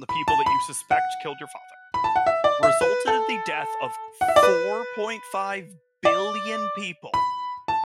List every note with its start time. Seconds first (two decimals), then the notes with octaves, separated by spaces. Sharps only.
0.09 B5
0.28 A5
0.46 B5
0.91 F#5
1.94 B5
2.04 A5
2.16 F#5
2.27 E5
2.44 D5
2.63 E5
2.81 B4
3.07 A4
4.21 F#5
4.28 E5
4.36 D5
4.43 B4
6.05 D5
7.14 B5
7.68 A5